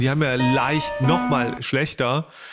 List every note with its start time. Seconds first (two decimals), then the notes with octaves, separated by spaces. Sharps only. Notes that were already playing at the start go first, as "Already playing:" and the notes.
0.39 D#5 A#5
0.81 D5
1.04 B3 F#5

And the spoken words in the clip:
Die haben ja leicht noch mal schlechter